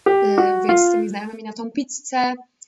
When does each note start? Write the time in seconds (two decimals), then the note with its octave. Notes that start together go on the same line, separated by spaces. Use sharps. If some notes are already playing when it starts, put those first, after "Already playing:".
0.06 G4
0.38 F#4
0.69 F4